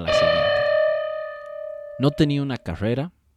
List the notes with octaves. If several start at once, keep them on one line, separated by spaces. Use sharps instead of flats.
D5 D#5